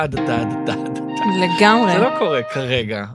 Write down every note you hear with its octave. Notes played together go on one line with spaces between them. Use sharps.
C3 D#3 A#3
A#5
D#5